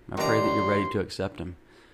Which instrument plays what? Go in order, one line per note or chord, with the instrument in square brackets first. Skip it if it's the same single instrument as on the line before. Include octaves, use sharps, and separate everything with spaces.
[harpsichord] A1 A#5 [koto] D#3 D4 [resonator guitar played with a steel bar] G3 F#4 D5 [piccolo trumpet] C6